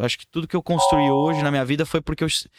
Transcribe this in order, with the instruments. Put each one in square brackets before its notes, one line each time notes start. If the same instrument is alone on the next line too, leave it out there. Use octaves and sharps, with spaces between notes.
[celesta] C#5 F#5 G5 A#5 B5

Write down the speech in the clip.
Acho que tudo que eu construí hoje na minha vida foi porque eu,